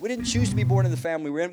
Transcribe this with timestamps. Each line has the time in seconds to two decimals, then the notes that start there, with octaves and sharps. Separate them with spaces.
0.19 A#3
0.27 C4
0.34 G#2
0.42 G3
0.49 B2